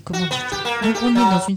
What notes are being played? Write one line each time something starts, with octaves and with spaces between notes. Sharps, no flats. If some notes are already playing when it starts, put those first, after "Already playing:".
F#4
B3
G4
A#3
A3
G4
F#3